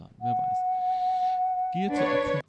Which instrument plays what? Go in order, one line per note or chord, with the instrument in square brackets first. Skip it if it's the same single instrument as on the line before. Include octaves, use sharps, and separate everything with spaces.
[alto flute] F#5
[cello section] D4 B4 C#5